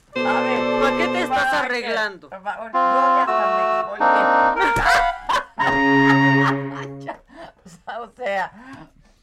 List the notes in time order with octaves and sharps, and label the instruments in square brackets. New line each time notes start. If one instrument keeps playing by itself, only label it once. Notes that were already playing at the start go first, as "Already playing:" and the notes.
[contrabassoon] B2 [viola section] A4 D5 [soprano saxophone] C5
[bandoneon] C4 F4
A3 F#4 E6
A#3 C4 D4 D#4
A#4
F5 F#5 B5
[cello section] C#3 [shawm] A#5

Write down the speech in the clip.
a ver. ¿Para qué te estás arreglando? Por favor, yo ya hasta me exfolié. Ya, o sea,